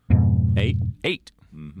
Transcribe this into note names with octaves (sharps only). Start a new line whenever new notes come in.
F2 G#2 B2